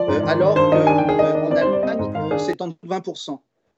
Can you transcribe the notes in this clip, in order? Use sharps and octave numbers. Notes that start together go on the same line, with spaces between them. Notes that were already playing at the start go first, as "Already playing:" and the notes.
Already playing: F3 D5
G#2
D#3
D#3
G2 C5
D#3 D#5
D4 G#5
D#3 G5
G#4
D#3 D#5
D4
C4 D5
C5
G3
D5
C4 D#5
G#2
D#3 F5
D4 G#4